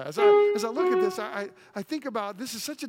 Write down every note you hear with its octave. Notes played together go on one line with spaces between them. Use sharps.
G#4
F#4